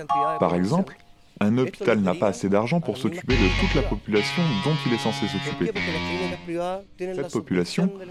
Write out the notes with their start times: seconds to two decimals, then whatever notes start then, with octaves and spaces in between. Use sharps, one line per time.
0.09 F5 G#5 C#6 D6
3.30 F#1 C#2 B2 C#4
4.17 C#3
5.76 F2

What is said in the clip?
Par exemple, un hôpital n'a pas assez d'argent pour s'occuper de toute la population dont il est censé s'occuper. Cette population